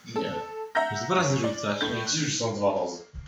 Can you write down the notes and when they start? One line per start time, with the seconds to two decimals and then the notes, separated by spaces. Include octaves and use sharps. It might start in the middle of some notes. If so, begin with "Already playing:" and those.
0.16 A4
0.75 E5 F#5 A#5 G6 A#6
1.17 F#2 C#5
1.44 D5
1.81 A2 A3 G6
2.07 F#6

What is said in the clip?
Nie. Już dwa razy rzucasz. Nie, ci już są dwa razy.